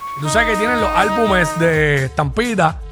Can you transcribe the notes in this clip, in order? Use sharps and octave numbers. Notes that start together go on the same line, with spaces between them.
C#6
D#4